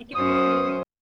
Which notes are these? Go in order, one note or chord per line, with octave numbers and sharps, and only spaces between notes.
F#2 C#4 C5 D#6